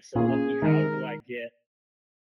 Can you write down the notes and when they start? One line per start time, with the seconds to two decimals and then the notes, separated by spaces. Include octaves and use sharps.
0.15 A#2 A#3 C#4 F4 G#4
0.62 D#3 G#3 D#4 A#4